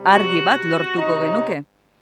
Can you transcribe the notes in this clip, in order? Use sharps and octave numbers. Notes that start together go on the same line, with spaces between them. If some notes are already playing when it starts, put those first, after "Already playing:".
Already playing: C3 G3
F#4
C3 F#3 D#4